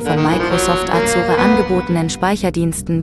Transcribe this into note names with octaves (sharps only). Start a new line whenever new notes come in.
D3
D#3
E3
F3
F#3
A#3
A#3
B3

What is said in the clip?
von Microsoft Azure angebotenen Speicherdiensten